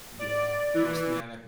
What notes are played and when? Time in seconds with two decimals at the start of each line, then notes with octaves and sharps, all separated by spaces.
0.19 D5
0.74 E3